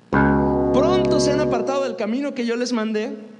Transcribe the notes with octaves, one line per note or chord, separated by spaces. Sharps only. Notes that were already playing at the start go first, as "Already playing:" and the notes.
C#2 B2